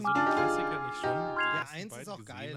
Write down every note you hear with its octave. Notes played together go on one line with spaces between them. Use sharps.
G#5 D6 F6
D4 F4
D#4 G4
F4 G#4
D#4 G4
C6 F6 G#6 C7 F7